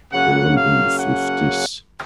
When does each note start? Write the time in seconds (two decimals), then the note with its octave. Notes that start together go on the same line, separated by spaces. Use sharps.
0.12 C#3 F#3 A#3 C#4 F#5
0.56 F5
0.99 F#5